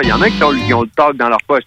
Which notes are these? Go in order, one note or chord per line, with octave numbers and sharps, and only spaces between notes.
A1 D3 F3 G3 F4 B4
A#3 E4 F4 D#5
G#2 D4 F#4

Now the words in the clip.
Il y en a qui ont, qui ont le talk dans leur poche.